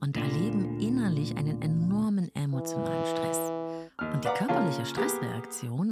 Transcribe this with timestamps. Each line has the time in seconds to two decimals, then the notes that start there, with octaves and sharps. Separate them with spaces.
0.15 D2 A#2 D3
2.54 E3
3.99 D#2 F6
4.25 B4 D5 F5 F#5 A#5 D6
4.48 C#3 A#3 C#4 F4 F5 A5
4.96 A#3 B3 G4 G#4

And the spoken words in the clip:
und erleben innerlich einen enormen emotionalen Stress. Und die körperliche Stressreaktion